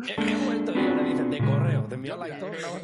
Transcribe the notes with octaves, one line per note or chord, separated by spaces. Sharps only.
G#3 A#3 D4 A4
B3 C4 D4 F4 F#4 G#4
A#2 C#3 G#3